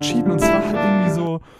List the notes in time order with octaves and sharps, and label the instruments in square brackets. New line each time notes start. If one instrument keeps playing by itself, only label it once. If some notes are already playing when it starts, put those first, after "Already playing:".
Already playing: [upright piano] D3
F3
G3
[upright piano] A3 [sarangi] E4
[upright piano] A#3 [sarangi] D4
[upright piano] G3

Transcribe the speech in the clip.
cheaten und es war halt irgendwie so,